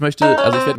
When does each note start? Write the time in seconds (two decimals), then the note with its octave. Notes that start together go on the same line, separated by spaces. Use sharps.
0.22 D#4
0.38 C#4
0.53 C4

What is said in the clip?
möchte, also ich werde